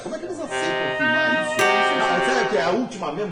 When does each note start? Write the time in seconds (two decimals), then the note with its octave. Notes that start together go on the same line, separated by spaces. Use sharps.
0.51 C3 D#5 A#5
1.00 D#4
1.59 C3 F#4 G4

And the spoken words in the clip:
Como é que eles aceitam filmar Não, isso? tem isso, Não, isso. sabe o que é a última mesmo?